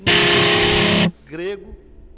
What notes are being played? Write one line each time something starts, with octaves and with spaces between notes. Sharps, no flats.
F3 G#3